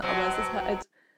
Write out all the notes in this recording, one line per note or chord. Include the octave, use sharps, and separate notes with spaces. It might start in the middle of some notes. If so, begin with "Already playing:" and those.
B2 F#3 C4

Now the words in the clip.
aber es ist halt